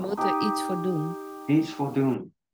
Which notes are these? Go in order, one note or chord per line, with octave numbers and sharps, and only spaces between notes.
D#4 G4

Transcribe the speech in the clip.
Je moet er iets voor doen. Iets voor doen.